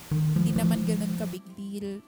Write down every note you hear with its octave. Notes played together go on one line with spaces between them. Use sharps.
D#3
F3
E3
F3